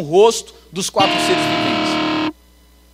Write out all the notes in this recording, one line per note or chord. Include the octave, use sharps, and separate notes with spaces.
D#4 F4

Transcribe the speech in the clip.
rosto dos quatro seres viventes.